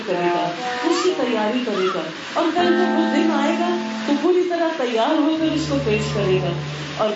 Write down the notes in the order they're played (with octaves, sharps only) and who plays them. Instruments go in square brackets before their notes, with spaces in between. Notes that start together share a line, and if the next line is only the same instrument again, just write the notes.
[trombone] F3
B3
D#3
[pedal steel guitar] A3 C4
[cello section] D#2 D3